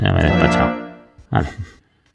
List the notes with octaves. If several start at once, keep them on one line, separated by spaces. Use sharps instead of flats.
F3 A#3 D4 E5